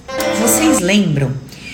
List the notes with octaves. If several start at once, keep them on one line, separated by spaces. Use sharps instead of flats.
C4
A2 D4
A2
B3
C4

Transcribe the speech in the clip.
Vocês lembram